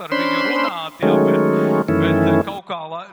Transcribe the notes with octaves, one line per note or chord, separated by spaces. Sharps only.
C#4 D4 C5 B5 C6
D#3 F#3 G#3 A3 C#4
F#2 D#3 E3 A3 C#4 E4